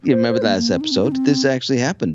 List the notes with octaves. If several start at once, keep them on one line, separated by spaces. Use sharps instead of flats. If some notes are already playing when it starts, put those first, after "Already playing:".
C5
C5
A#3
A#3
C4
D#4
C4
D#4
C4